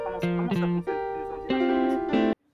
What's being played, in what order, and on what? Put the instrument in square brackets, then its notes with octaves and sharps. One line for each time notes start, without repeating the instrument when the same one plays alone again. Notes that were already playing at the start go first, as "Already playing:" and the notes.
Already playing: [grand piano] A#4 C5 D5
[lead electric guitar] F3
G3
F3
[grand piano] G4 A#4
[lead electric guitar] C4 [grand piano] G4
[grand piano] F4
E4 G4
D4
[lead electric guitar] A3 [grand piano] C4 E4